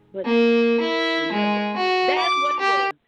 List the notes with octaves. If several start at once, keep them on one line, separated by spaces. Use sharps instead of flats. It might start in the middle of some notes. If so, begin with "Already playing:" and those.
A#3
E4
G#3
F#4
D6
G4